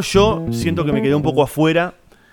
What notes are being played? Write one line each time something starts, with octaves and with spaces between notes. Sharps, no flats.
A#1
E3
A#2
F#2
D3
A3
G2
C3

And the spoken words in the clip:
Yo siento que me quedé un poco afuera,